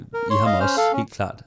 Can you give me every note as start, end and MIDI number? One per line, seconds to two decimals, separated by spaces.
0.14 0.28 70
0.30 0.45 73
0.30 0.45 84
0.46 0.60 75
0.46 0.60 77
0.60 0.76 61
0.60 0.76 72
0.60 0.76 89
0.77 0.92 69
0.77 0.92 77
0.93 1.02 61